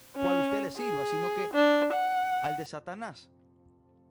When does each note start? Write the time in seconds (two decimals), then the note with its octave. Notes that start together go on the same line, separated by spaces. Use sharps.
0.16 C#4
0.77 G#4
1.54 D4
1.93 F#5